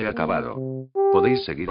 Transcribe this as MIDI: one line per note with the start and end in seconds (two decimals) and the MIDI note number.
0.12 0.43 58
0.55 0.80 48
0.96 1.39 67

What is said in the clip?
he acabado. Podéis seguir